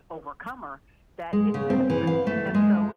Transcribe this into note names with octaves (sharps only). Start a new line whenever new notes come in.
G#3
C#3
C4
E3
F5
A3
G#3